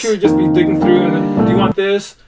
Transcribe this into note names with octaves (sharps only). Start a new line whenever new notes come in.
F2 D#3 A#3 D#4
D3 G3 A#3 D#4
C2 A#2 A3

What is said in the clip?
She would just be digging through, and then, do you want this?